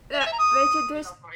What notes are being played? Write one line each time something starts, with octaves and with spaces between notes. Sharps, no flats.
E5
G#5
E5
A#5
D#6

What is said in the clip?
Uh, weet je, dus.